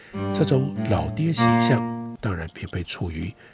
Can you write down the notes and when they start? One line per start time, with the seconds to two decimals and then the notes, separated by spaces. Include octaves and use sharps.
0.14 G2 G3
0.76 A2 A3
1.38 A#2 A#3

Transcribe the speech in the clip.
这种老爹形象，当然并非出于